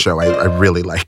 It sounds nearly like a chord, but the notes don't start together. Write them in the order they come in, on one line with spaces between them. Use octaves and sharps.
D5 F4 C5 D#5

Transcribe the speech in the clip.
show. I, I really like it.